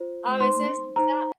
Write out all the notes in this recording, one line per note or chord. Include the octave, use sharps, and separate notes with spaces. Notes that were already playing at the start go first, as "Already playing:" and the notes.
Already playing: F4 C5
D#4 C5 C6
D#4 C5 A#5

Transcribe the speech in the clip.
a veces quizás,